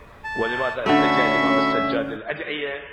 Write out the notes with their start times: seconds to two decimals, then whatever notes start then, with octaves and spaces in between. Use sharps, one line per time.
0.24 A5
0.86 D3 A3 C#4 F#4 E5 B5 C#6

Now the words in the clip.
ولماذا التجأ الإمام السجاد للأدعية؟